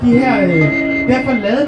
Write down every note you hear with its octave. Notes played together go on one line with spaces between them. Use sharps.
C#3 C4 C7
C#4 E4 D#5